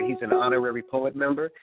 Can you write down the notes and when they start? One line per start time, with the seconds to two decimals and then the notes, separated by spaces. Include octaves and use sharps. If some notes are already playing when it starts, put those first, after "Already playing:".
Already playing: F#4
0.32 F#4